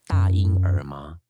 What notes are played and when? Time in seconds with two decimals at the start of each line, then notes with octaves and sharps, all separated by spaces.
0.12 F#2